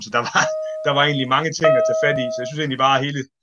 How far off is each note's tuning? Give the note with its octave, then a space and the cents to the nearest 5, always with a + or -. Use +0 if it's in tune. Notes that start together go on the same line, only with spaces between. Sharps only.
D#5 +10
D#5 +45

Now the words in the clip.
Så der var, der var egentlig mange ting at tage fat i. Så jeg synes egentlig bare, at hele